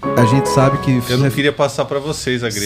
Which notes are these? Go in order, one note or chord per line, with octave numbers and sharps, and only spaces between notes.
C#3 G#3 C#5 C#6
B4 B5
G#4 G#5
B4 B5
B2 F#3 C#5 C#6
C#3 E3 G#3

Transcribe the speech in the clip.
A gente sabe que Eu não queria passar pra vocês a gripe.